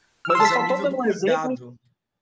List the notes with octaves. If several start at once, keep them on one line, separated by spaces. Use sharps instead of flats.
A5 C6 E6 F6 B6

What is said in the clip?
Mas, mas eu só é tô dando um exemplo.